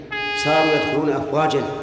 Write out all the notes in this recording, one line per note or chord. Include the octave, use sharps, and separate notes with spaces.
G#4